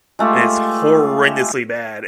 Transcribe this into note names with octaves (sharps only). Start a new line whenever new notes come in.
G#3 A3 F4 G4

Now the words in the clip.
and it's horrendously bad.